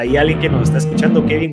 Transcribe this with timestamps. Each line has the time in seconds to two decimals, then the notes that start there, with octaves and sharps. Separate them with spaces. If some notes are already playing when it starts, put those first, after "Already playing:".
0.06 B1
0.26 D2
0.48 E2 C3 F3 G#3
0.64 D#3
0.94 F#3 G3 A3 A#3
1.18 G#1